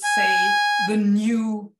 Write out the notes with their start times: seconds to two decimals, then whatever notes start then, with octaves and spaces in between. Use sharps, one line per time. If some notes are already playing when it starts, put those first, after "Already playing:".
0.04 G#5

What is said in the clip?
say the new